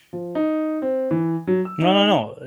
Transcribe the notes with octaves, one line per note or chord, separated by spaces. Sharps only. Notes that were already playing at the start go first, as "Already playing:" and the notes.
F3
D#4
C4
E3
F#3
E6
D#4